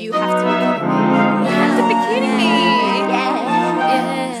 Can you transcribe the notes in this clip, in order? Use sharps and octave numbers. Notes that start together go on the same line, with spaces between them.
F#3 B3 D#4 D#5
E5
D3 F3 G#3 C4 D#4
F5
F#3 A#3 D4 E5
A#5
F3 A3 C#4
B5
G3 C4 D#4
F3 A#3 D#4 A5
G5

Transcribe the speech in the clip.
You have to be kidding me. You have to be kidding me. Yeah. Yeah.